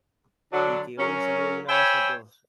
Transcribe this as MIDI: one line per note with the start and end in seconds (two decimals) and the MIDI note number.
0.53 0.81 50
0.53 0.81 54
0.53 0.81 62
0.99 1.59 54
0.99 1.59 61
0.99 1.59 70
1.68 2.12 72
1.68 2.12 73
1.68 2.12 76
1.68 2.12 79
1.68 2.12 80
1.68 2.12 83